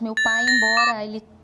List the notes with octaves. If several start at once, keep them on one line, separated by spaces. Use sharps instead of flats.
A6
A#6
D6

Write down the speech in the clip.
Meu pai, embora ele